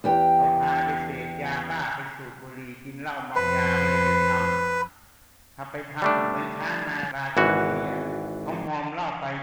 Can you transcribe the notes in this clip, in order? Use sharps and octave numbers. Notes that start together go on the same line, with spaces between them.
E2 G4 G5
F2 B4 C5
G3 A3 D4
G#1 E3 F#4